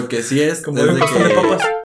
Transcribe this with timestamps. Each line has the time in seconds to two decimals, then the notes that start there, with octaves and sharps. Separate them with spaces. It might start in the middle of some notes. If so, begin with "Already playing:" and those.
0.89 F3
1.01 E5 B5 C#6 D#6
1.16 F#3 D5
1.30 C5
1.43 E4 A4
1.60 A4 F5 G5